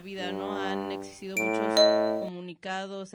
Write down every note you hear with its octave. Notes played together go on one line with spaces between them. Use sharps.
G2
A2 D7
D#5